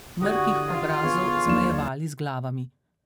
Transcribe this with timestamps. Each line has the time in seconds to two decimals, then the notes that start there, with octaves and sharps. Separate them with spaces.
0.22 D3 E4 F#4 G4 D5 D#6 G#6
0.69 F4
1.03 B3 G#4 C#5 F5
1.47 D#2 F#3 A#3 D5 E7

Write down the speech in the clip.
mrkih obrazov zmajevali z glavami.